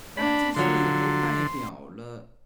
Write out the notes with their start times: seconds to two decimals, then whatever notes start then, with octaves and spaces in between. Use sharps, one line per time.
0.17 D4 B5
0.56 D3 F3 F#3 C6